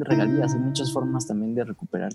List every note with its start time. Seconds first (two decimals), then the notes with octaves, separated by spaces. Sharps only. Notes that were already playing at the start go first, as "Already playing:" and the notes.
0.10 C#3 D#4 E4 A#5 G6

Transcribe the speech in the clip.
de regalías, hay muchas formas también de recuperar